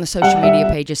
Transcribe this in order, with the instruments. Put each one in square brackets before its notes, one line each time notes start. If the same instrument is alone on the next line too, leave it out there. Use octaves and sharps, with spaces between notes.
[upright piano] G3 F#5
G3 E5